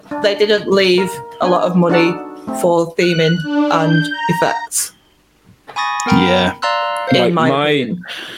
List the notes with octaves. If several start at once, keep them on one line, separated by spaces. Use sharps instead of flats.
D4
A#4
B3 D4 G#5
D4 D#4 F#4 A4 F#5 A5
A3 C4
F#6
D4
G6
A#5
G#5 B5 C#6 D#6 A6 A#6
B3 A#4 G5 A#5 B5
D5 F5 A#5 C6 E6 F#6
C5 F5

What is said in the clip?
they didn't leave a lot of money for theming and effects. yeah, In Like, my, my-